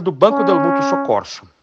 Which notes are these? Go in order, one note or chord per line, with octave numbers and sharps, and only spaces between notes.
C#4